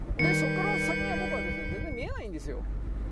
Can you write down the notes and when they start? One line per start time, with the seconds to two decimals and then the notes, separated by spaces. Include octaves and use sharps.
0.19 D#3 G3 B4 G6 C#7